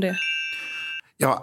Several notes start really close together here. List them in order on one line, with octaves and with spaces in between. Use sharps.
G6 E7 F7 D7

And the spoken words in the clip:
det? Ja,